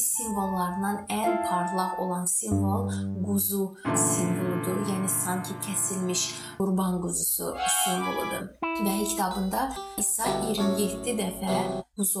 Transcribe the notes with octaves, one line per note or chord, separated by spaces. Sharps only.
A5
E4 F4 F5 A5
G2
F#2 A#2 D3 E3 A3
F5 F#5 G#5 C#6 E6 G6
G#5 B5 D6
E4
B4 B5
G4
B2 D3 G3 E4 G4 B4
F#2 A2 A4 C#5 A#5 D6
C3 E3 F#3 G3 B3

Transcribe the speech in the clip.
simvollarından ən parlaq olan simvol quzu simvoludur. Yəni sanki kəsilmiş qurban quzusu simvoludur. Vəhy kitabında İsa 27 dəfə quzu